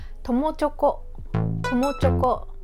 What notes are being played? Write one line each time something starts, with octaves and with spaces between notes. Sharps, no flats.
A1
B4
E6
F2